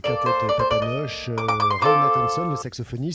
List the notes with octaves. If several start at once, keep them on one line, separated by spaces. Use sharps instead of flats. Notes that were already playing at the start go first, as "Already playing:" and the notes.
A#3 F4 A4 D5
C5
D5
C5
D5
D#5
D6
D6
D6
C6
C4 F4 A4 D6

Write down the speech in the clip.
quintet Papanoche, Roy Nathanson, le